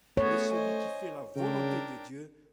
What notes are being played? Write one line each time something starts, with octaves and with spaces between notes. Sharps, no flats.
A3 B3 F#4 G#4 C#5
C5 D#5 G#5
C#3 D4 A#4 G5